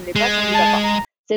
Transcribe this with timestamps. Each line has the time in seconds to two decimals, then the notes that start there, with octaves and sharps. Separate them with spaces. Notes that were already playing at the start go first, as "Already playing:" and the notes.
0.16 G#3
0.54 A5
0.84 A#5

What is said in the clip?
ne l'est pas si on n'y va pas. C'est